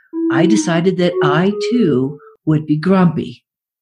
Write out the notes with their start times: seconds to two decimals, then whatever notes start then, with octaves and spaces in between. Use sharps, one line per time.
0.13 E4
0.33 E4
0.47 E4
0.52 D#4
1.12 F#4
1.50 G#4
1.70 A4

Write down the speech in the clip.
I decided that I too would be grumpy.